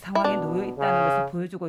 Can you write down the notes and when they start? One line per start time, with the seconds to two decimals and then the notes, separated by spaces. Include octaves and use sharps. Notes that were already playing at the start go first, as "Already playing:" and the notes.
0.15 E4
0.24 B2 D4
0.78 C#3